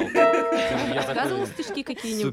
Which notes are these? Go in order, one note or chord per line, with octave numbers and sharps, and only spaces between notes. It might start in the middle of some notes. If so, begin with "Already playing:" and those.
A#4 E5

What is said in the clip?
Я Рассказывал такой стишки какие-нибудь?